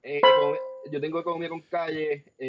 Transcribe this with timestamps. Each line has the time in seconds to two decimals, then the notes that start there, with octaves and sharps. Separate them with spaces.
0.23 C5 B5